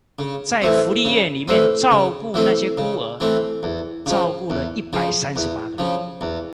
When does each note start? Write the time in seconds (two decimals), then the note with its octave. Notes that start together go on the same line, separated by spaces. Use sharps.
0.19 C#3
0.62 E3 A3 C4
1.05 C#3
1.48 E3 A3 C4
1.91 C#3
2.34 E3 A3 C4
2.78 C#3
3.20 E3 A3 C4
3.63 E2
4.06 C#3 F3
4.50 E2
4.93 C#3 F3
5.36 E2
5.78 C#3 F3
6.21 E2